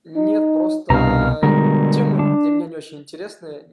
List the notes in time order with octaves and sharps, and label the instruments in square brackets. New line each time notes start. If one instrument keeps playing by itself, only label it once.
[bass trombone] D#4
[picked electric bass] C2 B2 [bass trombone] G2 [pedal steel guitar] F5 A#5
[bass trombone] B2 [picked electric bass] D3 G3 G#3 [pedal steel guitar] A#4
[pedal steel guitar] D4